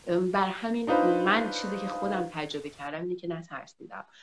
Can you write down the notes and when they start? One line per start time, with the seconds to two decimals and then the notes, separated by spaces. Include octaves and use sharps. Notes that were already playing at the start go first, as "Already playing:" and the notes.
0.87 D4 D#4 F4 B4 C5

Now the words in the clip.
بر همین من چیزی که خودم تجربه کردم اینه که نترسیدم